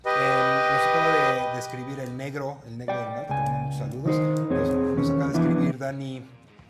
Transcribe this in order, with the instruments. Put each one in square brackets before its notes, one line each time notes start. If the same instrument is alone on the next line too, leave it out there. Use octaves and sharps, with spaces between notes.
[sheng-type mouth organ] G4 B4 D#5
[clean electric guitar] D5 G5
C#2 G#5
D#3 D#4 C5
E2 C4 G#4 C#5
D#2 C#4
E3 F3 B3 D4 E4